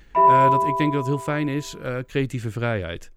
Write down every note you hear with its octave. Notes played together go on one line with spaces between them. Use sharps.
G4 E5 B5